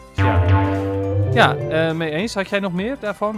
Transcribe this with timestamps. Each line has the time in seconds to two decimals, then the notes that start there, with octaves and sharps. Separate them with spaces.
0.18 G2
0.34 F2
0.48 G2
1.12 G#2
1.27 C3
1.42 D3
1.58 A#2